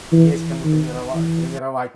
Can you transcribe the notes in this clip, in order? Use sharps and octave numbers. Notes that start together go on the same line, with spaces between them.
E3
D#3
E3